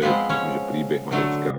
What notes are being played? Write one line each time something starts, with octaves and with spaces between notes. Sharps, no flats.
F3 G#3 B3 C4 B4
C#4 C#5
D3 F#3 A3